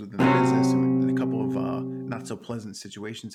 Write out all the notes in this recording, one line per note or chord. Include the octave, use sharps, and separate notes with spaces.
C3 F#3 C4 C#4